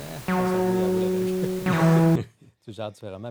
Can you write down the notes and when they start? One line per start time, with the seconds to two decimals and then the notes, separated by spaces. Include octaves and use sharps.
0.28 F#3
1.66 F#3
1.73 E3